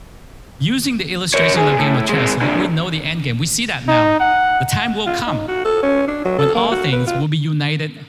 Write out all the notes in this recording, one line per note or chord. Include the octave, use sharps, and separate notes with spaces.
A#4 C#5
F#2 G#4
A2
G#3 C4
A#2 D3
D#4
F#5
F4
D#4
F#4
A4
C#4
D4
F#3
A4
A#3
F#4
B4
F4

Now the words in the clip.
Using the illustration of the game of chess, right? We know the end game. We see that now. The time will come when all things will be united